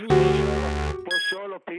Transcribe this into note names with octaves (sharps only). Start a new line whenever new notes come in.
D2 F#4 G4
G#6